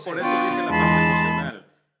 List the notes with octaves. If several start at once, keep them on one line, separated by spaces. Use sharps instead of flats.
B3 D4 F4 G5 C#6
E2 G#3 A5 B5 C6